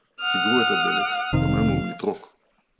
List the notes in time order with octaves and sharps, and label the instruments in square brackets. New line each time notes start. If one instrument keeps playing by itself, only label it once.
[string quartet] F#5 D#6 F6
[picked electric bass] F1 C3 D#3 [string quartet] F5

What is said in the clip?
סיגרו את הדלת, גם היום אומרים לטרוק.